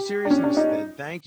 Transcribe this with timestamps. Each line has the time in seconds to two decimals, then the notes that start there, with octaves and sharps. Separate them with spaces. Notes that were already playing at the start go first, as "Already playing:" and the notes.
Already playing: G4
0.25 D4
0.30 C#4
0.44 D4
0.57 D#4